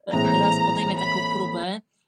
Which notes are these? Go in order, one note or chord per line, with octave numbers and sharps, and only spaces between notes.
A#1 A2 E3 G#3 C4 A#5
B5